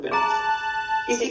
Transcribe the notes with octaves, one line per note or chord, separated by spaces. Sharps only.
G#4 A5 A#5 F#6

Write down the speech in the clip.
verdes. Y si